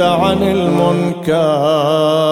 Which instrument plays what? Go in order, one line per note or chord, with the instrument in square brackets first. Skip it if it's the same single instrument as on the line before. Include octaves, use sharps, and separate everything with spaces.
[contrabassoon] D2
E2
D3